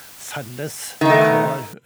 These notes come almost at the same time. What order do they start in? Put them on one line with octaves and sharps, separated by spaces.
D#3 D#4 A3 B3